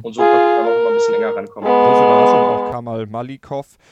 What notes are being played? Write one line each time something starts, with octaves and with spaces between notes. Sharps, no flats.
F4 G#4
A#4
G#3 B3